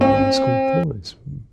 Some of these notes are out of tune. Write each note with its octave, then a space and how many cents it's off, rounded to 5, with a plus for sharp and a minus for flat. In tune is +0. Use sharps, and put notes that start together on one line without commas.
C4 +35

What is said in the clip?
won the school prize.